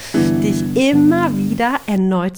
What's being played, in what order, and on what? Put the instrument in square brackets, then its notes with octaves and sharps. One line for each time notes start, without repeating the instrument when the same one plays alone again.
[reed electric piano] G2 D3 G3 B3 D4 [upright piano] E3
[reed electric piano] G2 D3 G3 B3 D4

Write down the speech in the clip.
dich immer wieder erneut